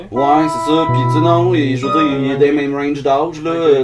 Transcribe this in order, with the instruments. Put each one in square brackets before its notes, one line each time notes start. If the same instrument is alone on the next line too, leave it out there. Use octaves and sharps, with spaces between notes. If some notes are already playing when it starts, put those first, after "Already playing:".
[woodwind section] E4 B5
[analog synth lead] B2
[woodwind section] C#2 G3 [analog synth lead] D#6
[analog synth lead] C#3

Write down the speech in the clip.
Ouais, c'est ça. Puis, tu sais, non, il- je veux dire, il est Ok. des mêmes range d'âge, là.